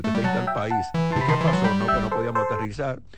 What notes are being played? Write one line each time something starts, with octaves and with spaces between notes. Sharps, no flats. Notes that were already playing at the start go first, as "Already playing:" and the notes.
A3
G3
F#3 F#5 A5
E5 G5
F#5 A5
E3
A5 C6
C3 B5
D#3 A5 C6
E3
A5 C6
F#3
G3 G5 B5
E5 G5
A4 C5
A4 C5